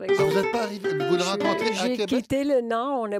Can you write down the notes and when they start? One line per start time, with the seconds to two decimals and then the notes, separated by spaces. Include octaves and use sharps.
0.09 G4
0.19 A4
0.31 A#4
0.43 A4
0.54 A#4
0.84 G4
1.00 F4
1.40 D4
1.45 E4
1.61 A4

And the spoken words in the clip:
Ah, exemple. vous n'êtes pas arrivé, vous le Je- rencontrez à J'ai quitté le Nord, on a